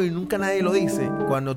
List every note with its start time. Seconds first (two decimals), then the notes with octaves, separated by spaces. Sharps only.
0.23 D4
0.39 G3
0.61 G#3
0.75 E4
0.92 G4
1.06 D3
1.20 G#4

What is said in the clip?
y nunca nadie lo dice? Cuando